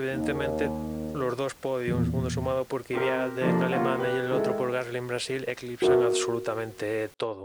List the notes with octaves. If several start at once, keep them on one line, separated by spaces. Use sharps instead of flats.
D#2
E2 A#2
C4 G4 A#4
F3 A3 A#3 D4 D5
A#3 F4 C#5 F5 F#5
G4 B4
D#3 G#3 A3 E4
F#4 A#4 E5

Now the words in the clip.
evidentemente los dos podios, uno sumado por Kvyat en Alemania y el otro por Gasly en Brasil, eclipsan absolutamente todo.